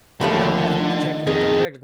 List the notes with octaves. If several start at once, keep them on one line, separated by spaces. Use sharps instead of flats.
D#2 D3 F3 A3 B5
D#4
F2 D#3 G#4